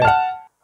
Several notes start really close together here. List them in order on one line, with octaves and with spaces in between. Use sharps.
A5 F6 F#5